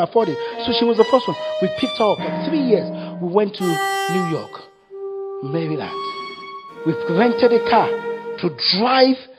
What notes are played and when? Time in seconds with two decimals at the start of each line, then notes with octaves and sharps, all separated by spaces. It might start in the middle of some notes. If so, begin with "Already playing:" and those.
0.19 A#4
0.50 A#3
0.98 B5
1.33 D#5
1.76 D6
2.18 F3 G3 D#4 A#5
3.61 G4
4.91 G4
5.87 C#6
6.73 G#3 A#4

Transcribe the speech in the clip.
afford it. So she was the first one. We picked her up. For three years, we went to New York, Maryland. We rented a car to drive